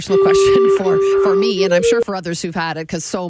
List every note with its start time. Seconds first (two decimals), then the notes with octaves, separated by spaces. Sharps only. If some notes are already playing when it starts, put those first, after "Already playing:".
0.08 G4
0.83 G4
1.56 G4
1.68 C5
1.81 A#4